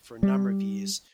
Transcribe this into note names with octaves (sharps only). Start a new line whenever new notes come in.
G3